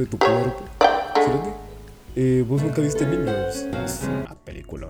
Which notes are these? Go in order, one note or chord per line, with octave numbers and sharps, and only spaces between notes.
G4 C5 C#5
D5 E5 G5
D3 G#3 A3
B2 A3 D4 A4
C#4 D#4 F4 A4
C5 F#5
C#4
B2 F#3 C4 F#4 A#4 F5
C#3 E3 F3 G#3 C4